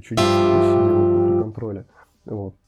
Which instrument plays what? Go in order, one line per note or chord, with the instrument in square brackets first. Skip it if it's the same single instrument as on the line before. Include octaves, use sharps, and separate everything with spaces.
[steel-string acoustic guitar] G2 F3 F4 G4 E5